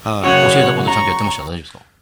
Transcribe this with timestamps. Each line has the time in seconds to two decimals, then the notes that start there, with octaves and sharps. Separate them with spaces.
0.24 F#2 C#3 F#4 C#5 F#5
0.88 A#5 C#6